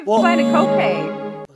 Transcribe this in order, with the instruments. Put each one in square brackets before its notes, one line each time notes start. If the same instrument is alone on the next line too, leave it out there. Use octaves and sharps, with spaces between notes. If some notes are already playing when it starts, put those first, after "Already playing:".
[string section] D#3 G#3 C#4 G#4 C#5 [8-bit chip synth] A#3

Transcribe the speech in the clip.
have Well- to find a copay